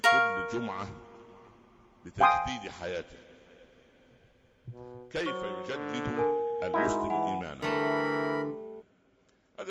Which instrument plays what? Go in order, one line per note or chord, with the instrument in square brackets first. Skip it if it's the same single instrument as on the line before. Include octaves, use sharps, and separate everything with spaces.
[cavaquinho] A#4 F5 C#6
[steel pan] F5 G5 G#5 C6 D#6
[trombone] B2
[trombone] F#3 [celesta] C5 C#6 G7
[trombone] D3
[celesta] A#4 G#5
[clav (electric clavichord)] G#2 D#4 E4 [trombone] F#4
[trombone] E3 [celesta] F#5 G#5 B5
[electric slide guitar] D3 [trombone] E3 [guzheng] G3 A3 A5 [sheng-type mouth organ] A#4 B5